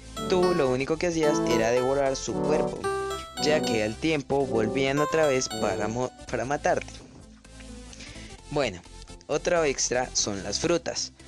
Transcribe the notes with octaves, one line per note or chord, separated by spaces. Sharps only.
G2 D3 F#3 A3 E5
F#4
E3 A3 E4 A4
B4
A4
D3 F#3 B3 D4
G4
E5
C3 F#3 B3 F#5
F#5
F#3 C4 G4
C5
E5
A2 F#3 A3 F#5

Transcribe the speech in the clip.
tú lo único que hacías era devorar su cuerpo, ya que al tiempo volvían otra vez para, para matarte. Bueno, otro extra son las frutas.